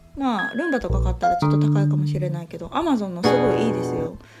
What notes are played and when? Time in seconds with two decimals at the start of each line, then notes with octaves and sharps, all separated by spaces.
0.39 G#6
0.90 A#1
1.23 F5
1.42 D3
3.23 F2 B2 D4 F#4 G#4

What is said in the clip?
まあルンバとか買ったらちょっと高いかもしれないけどアマゾンのすごいいいですよ。